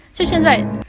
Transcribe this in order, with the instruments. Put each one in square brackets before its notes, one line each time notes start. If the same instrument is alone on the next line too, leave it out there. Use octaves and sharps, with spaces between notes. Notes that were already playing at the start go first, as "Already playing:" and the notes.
[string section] C#2 A2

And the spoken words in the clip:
就现在。